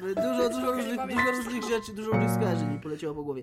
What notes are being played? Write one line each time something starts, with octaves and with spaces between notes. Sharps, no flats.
E5
C6 A6 B6
A#2 F#3 C#7